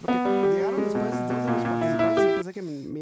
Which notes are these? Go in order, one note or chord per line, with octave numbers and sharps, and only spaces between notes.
B3
G3
G4
G3
G#3
B2
B2
B2
A#2
A#2
E4
E4
G4